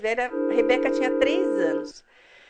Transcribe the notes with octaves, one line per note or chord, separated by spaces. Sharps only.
D4 E4 G#4 A#4 C5